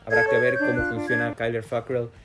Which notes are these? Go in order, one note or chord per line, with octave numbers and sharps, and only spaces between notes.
A4 G#6
C#5
G#6
C#5
G6
D4
F4 F#6
D4
D4 G#6